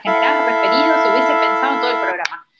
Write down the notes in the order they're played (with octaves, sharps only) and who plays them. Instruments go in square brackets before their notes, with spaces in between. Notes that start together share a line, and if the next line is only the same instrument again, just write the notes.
[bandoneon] E4 A4 E5 F5